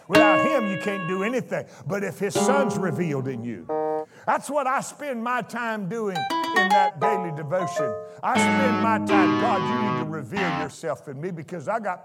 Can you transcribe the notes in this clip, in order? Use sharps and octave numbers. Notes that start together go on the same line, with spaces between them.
D#4 C#5
G3 G#3 F5
D#3
G5
E4
E4
F#4
G#4
A4 C#5 F5 G#5 B5
F5 C6
A4 D#5
G#2 F#3 A4
B2 D#4 G4
F2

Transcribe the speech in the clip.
Without Him, you can't do anything. But if His Son's revealed in you, that's what I spend my time doing in that daily devotion. I spend my time, God, you need to reveal yourself in me because I got